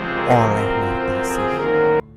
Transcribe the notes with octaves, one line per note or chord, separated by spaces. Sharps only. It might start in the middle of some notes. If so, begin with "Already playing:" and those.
Already playing: C#2 C3 F3 G#3 C4
A#4
F#2 F3 C4
A#4
G#4
F#2 D#3 F#3 A#3 A#4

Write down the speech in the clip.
oleh Ngartasih.